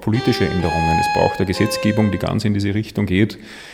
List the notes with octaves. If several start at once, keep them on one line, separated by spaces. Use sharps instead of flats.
G4
G#5
C5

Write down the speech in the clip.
politische Änderungen. Es braucht eine Gesetzgebung, die ganz in diese Richtung geht,